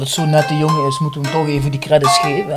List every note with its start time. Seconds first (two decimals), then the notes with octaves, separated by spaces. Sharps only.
0.18 G5
0.38 C5 G5
0.68 C6
1.24 D#4 E5
2.04 F5 A5 C#6 D6
2.23 G4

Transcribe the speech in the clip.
het zo'n nette jongen is, moeten we hem toch even die credits geven.